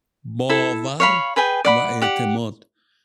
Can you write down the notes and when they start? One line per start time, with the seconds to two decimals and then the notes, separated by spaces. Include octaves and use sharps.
0.49 E4 A4
1.00 C#5 F5 B5
1.36 G#4 B4 G5 G#5
1.65 D5 F#5 B5
2.02 G4 F#5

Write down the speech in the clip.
باور و اعتماد